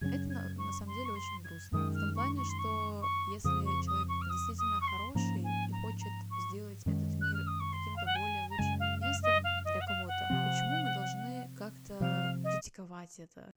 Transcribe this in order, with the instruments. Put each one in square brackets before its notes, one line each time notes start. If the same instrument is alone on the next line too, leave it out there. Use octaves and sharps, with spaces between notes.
[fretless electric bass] F#2 C#3 F#3 C#4 [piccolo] G#6
[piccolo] G#6
C#6
C6
C#6
C6
G#6
[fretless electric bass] F#2 D#3 G#3 [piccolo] D#6
[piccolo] F6
C#6
C#6
C6
C#6
C#6
[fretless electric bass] F2 C#3 F3 [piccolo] D#6
[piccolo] C#6
D#6
C#6
F6
D#6
D#6
C#6
C6
[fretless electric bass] G#2 F3 A#3 C#4 [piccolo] A#5
[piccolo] G#5
A#5
A#5
C#6
[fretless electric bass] F#2 D#3 G#3 C#4
[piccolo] F#6
F6
D#6
C#6
C6
F5
F#5
G#5
A#5
[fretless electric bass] F#2 C#3 G#3 [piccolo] G#5
[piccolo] F5
F5
D#5
F5
D#5
F#5
F5
F#5
[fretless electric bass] C3 F3 C4
[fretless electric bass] C3 F3 C4 [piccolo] F5
[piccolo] D#5